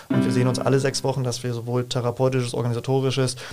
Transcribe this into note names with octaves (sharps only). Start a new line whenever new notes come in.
C3 G3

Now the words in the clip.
Und wir sehen uns alle sechs Wochen, dass wir sowohl therapeutisches, organisatorisches